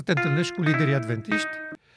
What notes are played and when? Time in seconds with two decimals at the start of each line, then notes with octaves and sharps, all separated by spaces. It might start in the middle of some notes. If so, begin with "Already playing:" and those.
0.17 F4
0.66 D#4
0.74 E4
1.32 D#4